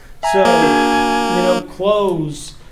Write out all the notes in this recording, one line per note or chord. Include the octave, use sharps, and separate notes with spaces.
E5 G#5 A#5
A#3 G#4 A#4
D4 F#4